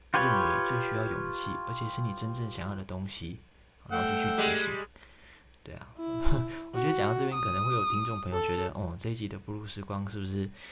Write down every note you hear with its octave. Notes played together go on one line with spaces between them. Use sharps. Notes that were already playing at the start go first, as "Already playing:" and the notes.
F4 G4 B4 C#5
A3 F#5 G5 E6
G3 G#3 G4
E4
F#4
D#6
A4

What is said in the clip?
认为最需要勇气，而且是你真正想要的东西，然后就去执行。对啊，我觉得讲到这边，可能会有听众朋友觉得，哦，这一集的不入时光是不是